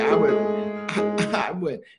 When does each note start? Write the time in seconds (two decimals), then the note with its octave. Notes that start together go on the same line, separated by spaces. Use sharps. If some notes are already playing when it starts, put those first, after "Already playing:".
Already playing: A3 A4
0.10 G#3 G#4
0.28 G#3 G#4
0.98 G#3 G#4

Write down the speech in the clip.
I would I would